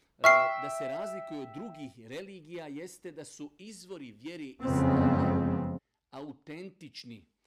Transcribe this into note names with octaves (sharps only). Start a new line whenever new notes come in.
E5 G5 C#6 F6 C7
F#1 F2 C#3 G#3 B3 C4